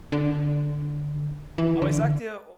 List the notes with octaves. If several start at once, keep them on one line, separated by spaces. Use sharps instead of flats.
D3
E3
D3